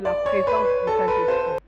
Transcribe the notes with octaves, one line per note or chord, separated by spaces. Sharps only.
D5
C#5
B4
A4
B4
C5